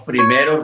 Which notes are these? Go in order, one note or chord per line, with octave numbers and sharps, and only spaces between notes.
C#5